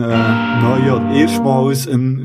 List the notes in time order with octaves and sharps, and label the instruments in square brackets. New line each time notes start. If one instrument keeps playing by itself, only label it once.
[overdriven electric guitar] G2 A#4 [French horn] A#3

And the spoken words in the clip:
äh, neuer, erstmals ein